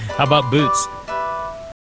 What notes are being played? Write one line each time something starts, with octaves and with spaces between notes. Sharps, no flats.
G4 B4 D5 B5
C6
C6
G4 B4 D5 D6
G4 B4 D5 E5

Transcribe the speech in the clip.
How about boots?